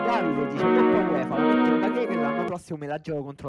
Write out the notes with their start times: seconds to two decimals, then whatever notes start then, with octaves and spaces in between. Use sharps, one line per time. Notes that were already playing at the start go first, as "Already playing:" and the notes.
Already playing: G#3 B3 F4 G#4 C#5
0.57 F#3 A#3 D#4 F#4
1.30 F#3 B3 D#4 A#4
2.04 A#3 F4 G#4 C#5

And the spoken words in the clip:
Davide dice Coppa UEFA la mette in bacheca e l'anno prossimo me la gioco contro